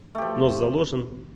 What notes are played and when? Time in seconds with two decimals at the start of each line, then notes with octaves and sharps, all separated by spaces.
0.15 A3
0.18 G4
0.22 F3